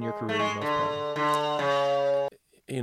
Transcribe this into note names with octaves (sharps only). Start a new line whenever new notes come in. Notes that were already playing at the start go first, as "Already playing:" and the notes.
Already playing: G#3
A3
G#3
D3
D3
C#3